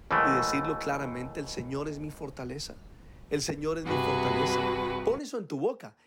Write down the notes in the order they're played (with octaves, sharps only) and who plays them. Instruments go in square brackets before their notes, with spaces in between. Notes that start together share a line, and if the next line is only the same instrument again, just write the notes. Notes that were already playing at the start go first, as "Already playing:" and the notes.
[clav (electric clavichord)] D#2 B2 E3 F#3 G#3 A3
[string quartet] G2 C3 F#4 G#4 B4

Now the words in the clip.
y decirlo claramente? El Señor es mi fortaleza. El Señor es mi fortaleza. Pon eso en tu boca.